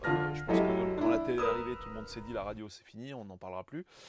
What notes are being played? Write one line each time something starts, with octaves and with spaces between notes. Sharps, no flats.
D3 F4 A5 F6 A#6
F#2 F#3 E4 G4 A4 D#5
D4 E4
A#4 B4 D#6 E6